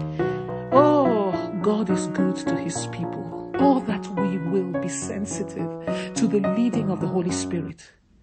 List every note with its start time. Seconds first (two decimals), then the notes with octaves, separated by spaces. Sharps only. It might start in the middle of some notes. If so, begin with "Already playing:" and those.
Already playing: D#2
0.19 B1 F#4
0.48 B1
0.72 E4
0.76 B2 F#4
1.05 F#3 E4
1.33 A#1 E4
1.61 F#3
1.89 F#3 D#4
2.18 D#3 C#4
2.46 A#1 C#4
2.75 A#2
3.03 A#1
3.32 A#1
3.54 F#4
3.60 F#3 G#4
3.89 F#3
4.17 C#3 B4
4.46 C#3
4.74 C#3 C#5
5.02 F#2
5.31 E3
5.59 E3
5.87 F#3 D#5
6.16 C#3
6.44 F#3 D#5
6.73 G#1
7.01 F#3
7.29 F#2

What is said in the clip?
Oh, God is good to his people. Oh, that we will be sensitive to the leading of the Holy Spirit.